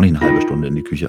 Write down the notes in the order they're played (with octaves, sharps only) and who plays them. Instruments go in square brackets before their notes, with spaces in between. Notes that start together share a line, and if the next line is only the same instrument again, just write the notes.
[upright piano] D#3 [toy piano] F4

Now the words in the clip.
nicht eine halbe Stunde in die Küche.